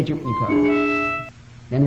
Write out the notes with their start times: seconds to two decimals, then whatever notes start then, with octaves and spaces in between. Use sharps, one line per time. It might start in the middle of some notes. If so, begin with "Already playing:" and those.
0.25 C6
0.49 D4 E4 G#4 C#7
0.67 E5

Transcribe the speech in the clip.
يجب إنكاره. لأنه